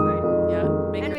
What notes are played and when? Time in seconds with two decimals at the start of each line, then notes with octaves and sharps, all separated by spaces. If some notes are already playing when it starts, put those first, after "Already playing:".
Already playing: F2 D#3 G#3 D#6
0.23 F2
0.63 D#3 G#3